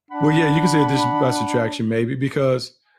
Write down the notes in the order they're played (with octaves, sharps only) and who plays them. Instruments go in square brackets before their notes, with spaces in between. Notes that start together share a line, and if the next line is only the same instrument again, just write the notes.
[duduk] D4 [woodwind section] F#5 B5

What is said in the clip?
Well, yeah, you can say addition by subtraction, maybe because